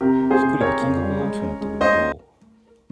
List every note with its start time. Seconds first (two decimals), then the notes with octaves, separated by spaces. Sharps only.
0.01 C3 G4 A#4
0.21 C3
0.31 G#4 C5
0.41 C3
0.61 C4 A#4 C#5
0.81 F2
1.01 G3
1.21 G#3
1.41 C#4
1.61 G#3
1.81 C#4 C5 D#5